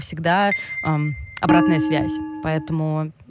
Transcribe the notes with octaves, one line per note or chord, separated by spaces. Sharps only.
C7
D#4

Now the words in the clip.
всегда эм, обратная связь. Поэтому,